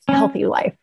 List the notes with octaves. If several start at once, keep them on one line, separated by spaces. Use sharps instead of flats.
C#4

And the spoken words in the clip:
healthy life,